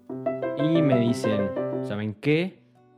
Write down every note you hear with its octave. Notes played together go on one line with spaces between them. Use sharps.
C3
C3 E5
E4 C5
E4 C5
C3 D5
G3 E5
C3
C3 C5
D5
C4 C5
C3 D5
C3